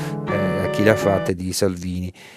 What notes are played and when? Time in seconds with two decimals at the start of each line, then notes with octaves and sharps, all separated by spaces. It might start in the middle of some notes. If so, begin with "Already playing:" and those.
Already playing: D3 E3
0.09 G#3
0.28 F#3 D5
0.64 F#3
1.01 E3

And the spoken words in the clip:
eh, a chi le ha fatte di Salvini.